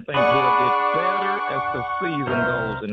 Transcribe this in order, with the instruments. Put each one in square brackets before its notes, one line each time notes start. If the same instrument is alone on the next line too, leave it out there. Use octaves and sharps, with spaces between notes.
[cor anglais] D4 [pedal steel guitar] G#4 B5 [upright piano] D5 F#6 [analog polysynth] F#5 C#6
[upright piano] C2 B3 E5 [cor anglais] A#4 [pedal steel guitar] C5 F6